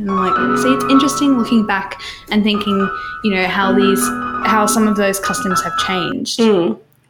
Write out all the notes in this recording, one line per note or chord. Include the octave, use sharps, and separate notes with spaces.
C#6
D#6
E6
C#3 F#3 B3 D#6 F#6
D#6
C#6 E6
D#6
C#6 E6
D#6
E6
D#6 F#6
G#6
B2 G#3 B3 D#6 F#6
E6 G#6
D#6 F#6
D#6 F#6
D#6
C#6 E6
D#6 F#6
E6 G#6
D#6 F#6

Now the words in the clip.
And I'm like, see, it's interesting looking back and thinking, you know, how these, how some of those customs have changed, Mm.